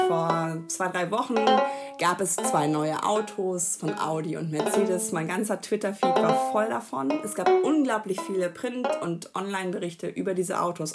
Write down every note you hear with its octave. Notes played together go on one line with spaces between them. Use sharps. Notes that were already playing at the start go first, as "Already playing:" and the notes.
Already playing: F#4
E4
C#4
C4
C#4
A3
C4
G#3
G#3
A3
G#3
A3
C4
A3
C4
D#4
F#4
E4
C#4
D#4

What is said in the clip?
Vor zwei, drei Wochen gab es zwei neue Autos von Audi und Mercedes. Mein ganzer Twitter-Feed war voll davon. Es gab unglaublich viele Print- und Online-Berichte über diese Autos.